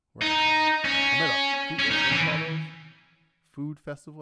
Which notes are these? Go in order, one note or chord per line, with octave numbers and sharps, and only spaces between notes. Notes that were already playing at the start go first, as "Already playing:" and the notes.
D#4
C#4
C#4
D#4
C#4
E3